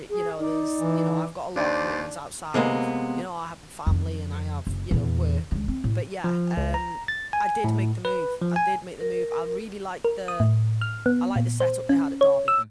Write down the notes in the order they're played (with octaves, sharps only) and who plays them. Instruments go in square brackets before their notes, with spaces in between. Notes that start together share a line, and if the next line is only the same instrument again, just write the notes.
[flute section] G#4
D#4 D5 D6
[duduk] E3
[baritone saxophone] D#2 [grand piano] D4 [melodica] C5 D5
[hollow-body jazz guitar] C3 G#3 A#3 B3
[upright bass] F2 C#3
F#1
E2 A#2
C#2 D3
C4
A2
[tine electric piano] F3
C#2
A#5
A6
G#5
A2
B4
F3
G#5
[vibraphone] A#4
[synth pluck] A#4
D#6
A2
F6
B3
A#2
C5
C#4
C#5
E6